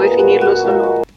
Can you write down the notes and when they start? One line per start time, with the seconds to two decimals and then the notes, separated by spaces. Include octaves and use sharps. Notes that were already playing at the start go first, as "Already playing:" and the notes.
Already playing: A#2 F3 G#3 B3 D#4 G#4
0.19 F#4
0.41 F#4
0.63 A#2 F3 G#3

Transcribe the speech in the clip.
definirlo solo